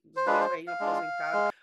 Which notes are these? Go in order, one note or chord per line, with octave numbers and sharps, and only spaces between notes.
C5
G#3 D4 F4 B4
C5
F5
G#3 D4 F4
G#3